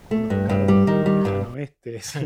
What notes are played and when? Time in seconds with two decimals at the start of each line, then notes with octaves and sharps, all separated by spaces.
0.11 A3
0.30 G2
0.49 G2
0.68 G3
0.87 D#3
1.06 G3
1.25 G2